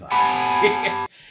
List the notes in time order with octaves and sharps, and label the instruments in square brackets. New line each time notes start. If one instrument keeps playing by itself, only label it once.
[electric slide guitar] G4 F#5 A5 [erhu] G#5 [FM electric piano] B5